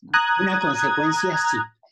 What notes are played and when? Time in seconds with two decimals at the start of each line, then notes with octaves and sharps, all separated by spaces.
0.13 A#5 D#6 F#6 G#6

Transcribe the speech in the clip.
¿no? Una consecuencia, sí.